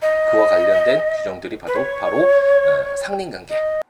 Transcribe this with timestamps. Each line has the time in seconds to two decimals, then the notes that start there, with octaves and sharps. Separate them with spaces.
0.02 D#5
1.67 B4
1.76 C#5
3.50 D#5